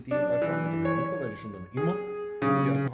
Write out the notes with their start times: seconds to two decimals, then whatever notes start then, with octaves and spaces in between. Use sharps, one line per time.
0.11 D4
0.42 E3
0.85 C#5
1.77 G#4
2.42 C#3